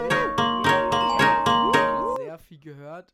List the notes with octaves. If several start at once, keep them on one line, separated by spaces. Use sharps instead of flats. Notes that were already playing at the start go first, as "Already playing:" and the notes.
Already playing: A#3
D#4 A#4 C#5 C#6
A#3 C6
D#4 A#4 C#5 A#5
A#3 C6
A#5
G#5
D#4 A#4 C#5 A#5
A#3 C6
D#4 A#4 C#5